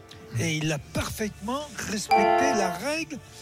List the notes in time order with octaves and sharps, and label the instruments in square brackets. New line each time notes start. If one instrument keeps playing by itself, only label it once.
[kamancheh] A3 F4 [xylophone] G5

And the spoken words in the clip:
Et il a parfaitement respecté la règle,